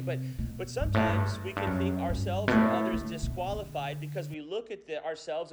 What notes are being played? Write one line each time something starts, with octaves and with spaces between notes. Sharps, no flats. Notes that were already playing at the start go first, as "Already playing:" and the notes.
Already playing: C3
B2
G2
A2
G2
F#2
G2
F#2
G2
B2
A2
D3
B2
D3